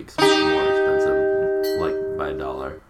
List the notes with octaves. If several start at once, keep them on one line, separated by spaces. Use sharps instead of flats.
D#4 G4